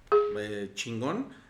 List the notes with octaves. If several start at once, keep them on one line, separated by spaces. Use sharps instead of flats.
G#4